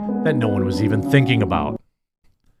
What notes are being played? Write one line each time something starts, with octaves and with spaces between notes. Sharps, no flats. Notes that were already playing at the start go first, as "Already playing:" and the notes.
Already playing: G#3
B3
D#4
B3
F#3
D4
C#3
C#3
F#4
F#3
A2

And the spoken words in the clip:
that no one was even thinking about.